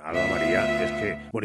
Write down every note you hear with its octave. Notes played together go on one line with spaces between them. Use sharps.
D2 B3 F4 E5